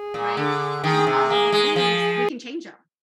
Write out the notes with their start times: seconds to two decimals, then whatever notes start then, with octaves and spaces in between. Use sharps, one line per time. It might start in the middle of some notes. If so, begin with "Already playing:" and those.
Already playing: G#4
0.14 A#2
0.37 D3
0.84 D#3 G#4
1.07 C3
1.29 A#3 G#4
1.52 G#3
1.75 F3 G#4